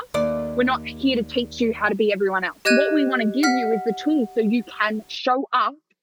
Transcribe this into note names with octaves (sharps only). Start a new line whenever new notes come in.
D#2 D5
G4 D#5 F#6 G#6 D#7
F#5 F6 B6